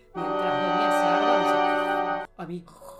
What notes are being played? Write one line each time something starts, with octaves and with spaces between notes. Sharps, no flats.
F#3 D4 G4 D#5 F#5 G5